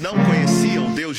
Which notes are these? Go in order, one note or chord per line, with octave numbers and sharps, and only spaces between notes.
C#3 F3 G3 A#3
A3 F4